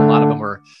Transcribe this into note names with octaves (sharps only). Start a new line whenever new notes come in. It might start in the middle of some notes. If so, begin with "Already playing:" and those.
Already playing: D3 A3 D4